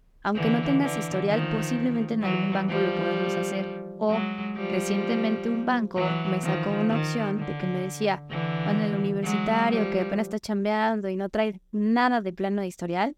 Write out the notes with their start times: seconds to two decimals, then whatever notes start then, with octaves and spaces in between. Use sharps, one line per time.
0.35 D3 E3
0.82 D3 E3
1.29 D#3 F3
2.22 E3 F#3
2.69 F3 G3
4.09 F#3 G#3
4.56 F3 G3
5.96 E3 F#3
6.43 D#3 F3
6.90 D#3
7.37 D3
8.30 D3 E3
9.24 F#3 G#3
9.70 F3 G3